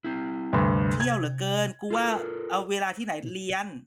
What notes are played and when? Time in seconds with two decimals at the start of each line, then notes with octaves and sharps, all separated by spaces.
0.04 C4 E4
0.53 D2 G2 C3
1.00 G#6
1.90 F4 A4 A#4